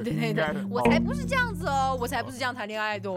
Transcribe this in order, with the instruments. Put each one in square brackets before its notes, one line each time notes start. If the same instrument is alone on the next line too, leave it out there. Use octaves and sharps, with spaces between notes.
[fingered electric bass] D#3
F#3 G3
[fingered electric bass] F#1 F3 [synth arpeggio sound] A#3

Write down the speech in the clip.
对对对，我才不是这样子哦，我才不是这样谈恋爱的哦。